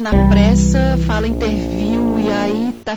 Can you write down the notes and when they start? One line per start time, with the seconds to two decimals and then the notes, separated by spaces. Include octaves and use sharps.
0.12 C2 E3 G3
1.28 A#1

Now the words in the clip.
na pressa fala interviu e aí tá